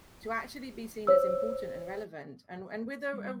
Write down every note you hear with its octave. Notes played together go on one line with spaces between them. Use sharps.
C5 C#5 E6